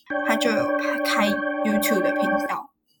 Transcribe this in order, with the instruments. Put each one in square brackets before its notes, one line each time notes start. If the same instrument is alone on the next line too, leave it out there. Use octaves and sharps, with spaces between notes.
[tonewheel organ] D4 C#5 G5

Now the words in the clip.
他就有开开 YouTube 的频道。